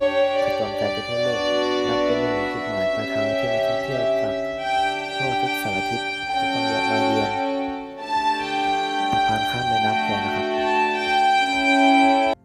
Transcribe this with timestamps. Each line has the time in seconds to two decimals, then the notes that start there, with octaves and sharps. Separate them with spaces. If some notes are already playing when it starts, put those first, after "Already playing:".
Already playing: D4 G4 C#5
0.36 D5
0.78 D5
1.21 B3 D4 F#4
2.06 E5
2.91 C#4 G4
4.61 D4 G4 G5
5.04 G5
5.46 G5
6.31 C#4 F#4 A4 G5
8.01 A3 D4 G4 A5
8.44 G5
9.71 A3 D4 F#4
10.56 A5
10.99 G5
11.42 C#4 E4 A4